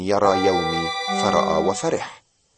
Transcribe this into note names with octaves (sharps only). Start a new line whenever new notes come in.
A#4 B4 G5 D6 B6
G3 F#5